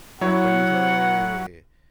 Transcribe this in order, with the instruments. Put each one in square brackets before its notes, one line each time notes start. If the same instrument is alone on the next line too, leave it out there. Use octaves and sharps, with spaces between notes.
[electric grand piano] F#3 E4 C#5 [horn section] F#5